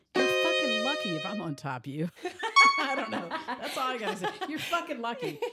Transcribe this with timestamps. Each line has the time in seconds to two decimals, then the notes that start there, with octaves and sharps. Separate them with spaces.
0.16 F#4 C5 D#5
2.56 C#6 C#7